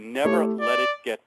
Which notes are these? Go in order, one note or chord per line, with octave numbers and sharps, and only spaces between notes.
A3 E4 G4 C#5
D5